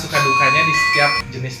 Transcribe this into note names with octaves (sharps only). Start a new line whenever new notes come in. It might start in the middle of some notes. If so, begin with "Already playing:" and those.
C#6
B6
D7